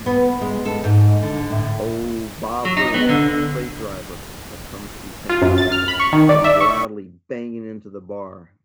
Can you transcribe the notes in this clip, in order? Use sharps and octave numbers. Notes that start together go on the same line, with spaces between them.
B3
G#3
A4
G#2
D3
A2
F#3
D#4
B3
D3
F4
F#2
A6
F6
B5
C#6
D#3
D5
E5
C#6